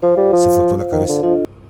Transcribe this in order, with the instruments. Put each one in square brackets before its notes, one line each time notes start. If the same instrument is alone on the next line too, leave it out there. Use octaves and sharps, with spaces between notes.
[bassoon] F3 [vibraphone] F4 C5 F5
[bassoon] G3
F3
D#3
D3
[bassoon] F3 [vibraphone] D4 F4 A4 D#5